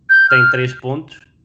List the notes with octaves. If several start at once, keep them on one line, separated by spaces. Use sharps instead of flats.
G6
F6